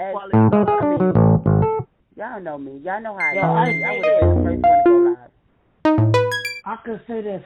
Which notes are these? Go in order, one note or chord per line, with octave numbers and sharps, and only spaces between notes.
A2
G#3
G#4
D4
F#3
A1
G#1
A4
C7
E3
C7
D#5
F2
B1
F5
F4
D#4
A2
B4
G#6
D7